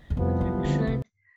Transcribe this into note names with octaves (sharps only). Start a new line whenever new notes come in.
E2
C2 F2 C3 F3 B3
E3
D3
C3